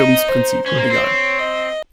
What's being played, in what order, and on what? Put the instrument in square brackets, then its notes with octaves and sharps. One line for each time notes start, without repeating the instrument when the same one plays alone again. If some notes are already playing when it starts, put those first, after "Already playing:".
Already playing: [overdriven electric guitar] D#4 [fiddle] D#5
[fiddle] C5
[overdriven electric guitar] C#4 [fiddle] C5
[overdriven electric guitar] A#3
C4
[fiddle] C#5
D#5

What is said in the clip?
ums Prinzip. Okay. Egal.